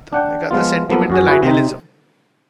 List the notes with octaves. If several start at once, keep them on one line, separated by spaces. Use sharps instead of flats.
D4 F#5 G5
F3 G#3 B3 F4
F3 A#3 B3 A4
F#2 F#4 G#4
E4 F#4 G#4 B4
C3 C4 D#4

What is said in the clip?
था? उन्होंने कहा था सेंटिमेंटल आइडियलिज्म